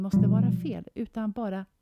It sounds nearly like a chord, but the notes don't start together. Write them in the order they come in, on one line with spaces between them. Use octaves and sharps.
G3 F3 B2